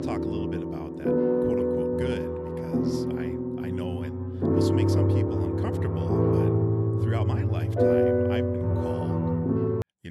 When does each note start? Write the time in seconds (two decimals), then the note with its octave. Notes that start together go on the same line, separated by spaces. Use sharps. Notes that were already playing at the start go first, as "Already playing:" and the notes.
Already playing: E2 D3 F#3 C4 E4
1.05 E2 D3 F#3 B3
1.89 E2
2.73 B2 F#3 C4
3.56 F#2
4.41 E2 G2 D3 F#3 A3 C4 E4
5.24 E2 G2
6.09 A2 G3 C4 E4 A4
6.93 F#2
7.76 F#2 B3 F#4 B4 D5
8.60 E2 G2
9.44 F#2 A2 C3 F#3 A3